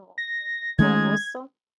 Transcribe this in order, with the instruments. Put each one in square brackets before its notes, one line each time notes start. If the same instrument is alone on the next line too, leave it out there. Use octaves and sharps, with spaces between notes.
[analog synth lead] A#6
[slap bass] D#3 A3 C#4 [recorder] G#3 [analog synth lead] G#6